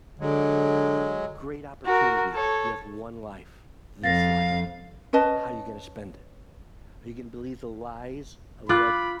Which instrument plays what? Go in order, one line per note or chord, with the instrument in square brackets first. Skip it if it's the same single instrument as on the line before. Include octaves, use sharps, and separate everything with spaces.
[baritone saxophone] D3 [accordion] F#3 G#3
[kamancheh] F#4 A#4
A4 C#5
[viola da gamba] F2 [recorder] F5 [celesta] A6 A#6
[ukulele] C#4 B4 D#5 A5
[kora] F4 [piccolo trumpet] B5 [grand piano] D6 F#6